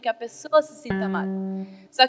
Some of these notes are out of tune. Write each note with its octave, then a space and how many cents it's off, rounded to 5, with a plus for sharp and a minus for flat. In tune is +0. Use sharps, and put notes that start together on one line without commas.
G3 -40